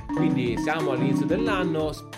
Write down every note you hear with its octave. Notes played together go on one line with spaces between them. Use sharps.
D4
D#3 F#3 C4 D#4
D#4
F#4
D#4
D#3 F#3 C4 D4
D4
D#4
D4 F#4
D#4 G4